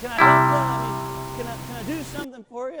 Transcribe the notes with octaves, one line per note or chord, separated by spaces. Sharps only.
C3 G3 E4